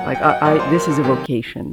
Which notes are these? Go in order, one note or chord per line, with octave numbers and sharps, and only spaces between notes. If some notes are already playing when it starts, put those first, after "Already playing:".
Already playing: A#2 F#3 F#5
G5
D#5
F#5
A#2 F#3 D5
C5
A#4
A4
C3 D#3 F#3 G4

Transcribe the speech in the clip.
Like I, I, this is a vocation.